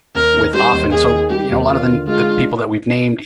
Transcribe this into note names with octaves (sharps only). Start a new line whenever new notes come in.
D#2 A#4
D#3
G3 C5
D#2
D#2 G#4
D#3
G3 G4
D#2
D#2 F4
D3
G#3 F4
D4